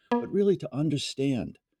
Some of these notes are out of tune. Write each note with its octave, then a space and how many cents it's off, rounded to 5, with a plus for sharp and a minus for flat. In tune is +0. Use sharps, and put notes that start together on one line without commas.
A#3 +45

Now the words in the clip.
but really to understand,